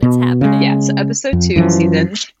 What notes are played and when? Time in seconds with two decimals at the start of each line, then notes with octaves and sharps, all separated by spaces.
0.02 B2
0.41 C#3 G#3
1.33 F2
1.56 F#2 E3 F3